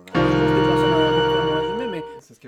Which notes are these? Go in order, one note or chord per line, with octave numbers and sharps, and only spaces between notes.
C2 D#3 F3 A#4 F#6